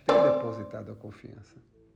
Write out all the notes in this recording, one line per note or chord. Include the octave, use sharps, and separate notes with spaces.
C4 D5